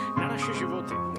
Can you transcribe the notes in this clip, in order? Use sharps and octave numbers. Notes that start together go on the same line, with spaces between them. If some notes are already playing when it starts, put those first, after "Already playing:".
Already playing: G#3 C4 C#6 D#6
C#3 C6
D#6
G#3 C4 C#6
F2 C#6